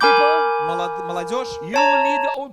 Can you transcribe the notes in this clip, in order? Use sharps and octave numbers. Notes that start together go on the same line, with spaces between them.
A#4 G#5 B5 D6 G6
C#5 A5 A#5